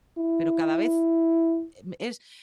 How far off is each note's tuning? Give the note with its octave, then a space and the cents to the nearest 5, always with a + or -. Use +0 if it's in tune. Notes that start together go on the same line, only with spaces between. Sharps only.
E4 +5